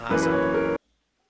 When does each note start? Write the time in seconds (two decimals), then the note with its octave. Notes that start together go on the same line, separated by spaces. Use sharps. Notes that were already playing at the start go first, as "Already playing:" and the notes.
0.10 F#2 E3 A#3 B4
0.22 B4
0.32 C#5
0.54 A#4